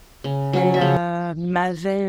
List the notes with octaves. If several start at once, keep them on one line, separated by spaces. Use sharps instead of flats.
C#3
F#3 C#4
E5
C#3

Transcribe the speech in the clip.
Elle euh, m'avait...